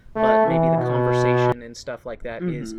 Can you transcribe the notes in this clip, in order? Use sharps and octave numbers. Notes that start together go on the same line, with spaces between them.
A3
E3
B2